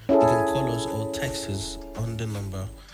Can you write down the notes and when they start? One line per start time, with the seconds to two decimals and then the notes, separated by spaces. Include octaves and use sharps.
0.09 C#4 E4 G#4 A4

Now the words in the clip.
you can call us or text us on the number